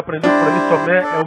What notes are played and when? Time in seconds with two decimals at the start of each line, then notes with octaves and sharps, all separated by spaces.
0.23 G3 D4 E4 G4 C5
1.01 D4 A4 D5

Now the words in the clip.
aprendeu que para mim Tomé é o